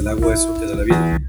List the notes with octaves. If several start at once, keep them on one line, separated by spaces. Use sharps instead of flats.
E4
E2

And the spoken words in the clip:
El agua es lo que da la vida. ¿no?